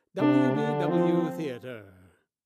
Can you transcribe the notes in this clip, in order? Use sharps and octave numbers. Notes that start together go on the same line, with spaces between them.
C3 D4
D3 D4
F3 C4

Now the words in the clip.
WBW Theater.